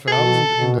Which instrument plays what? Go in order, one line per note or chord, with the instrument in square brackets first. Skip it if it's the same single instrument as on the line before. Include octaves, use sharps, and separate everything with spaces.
[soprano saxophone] G#4
[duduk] B2 [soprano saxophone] A4
[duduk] B2